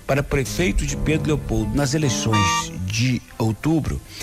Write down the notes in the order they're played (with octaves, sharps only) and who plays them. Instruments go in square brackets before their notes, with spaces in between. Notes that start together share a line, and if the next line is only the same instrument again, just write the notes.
[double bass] G#2
C#2 G2
A3
D3 G#3
[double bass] E3 [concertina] A#5 D6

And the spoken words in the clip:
para prefeito de Pedro Leopoldo nas eleições de outubro,